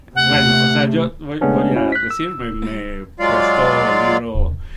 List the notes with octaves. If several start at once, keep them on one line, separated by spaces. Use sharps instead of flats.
C3 A3 F#5
C#3 G#3 A3 B3 C#4 D4
C#4 E4 F#4
F#6 B6
E6
F#3 G#3 F4 D5 F5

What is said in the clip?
bueno, o sea, yo voy, a decir, me prestó el libro